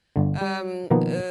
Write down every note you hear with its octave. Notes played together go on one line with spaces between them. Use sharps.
G1 D3
G3
B2 D#3 F3 A#3 B3 D#4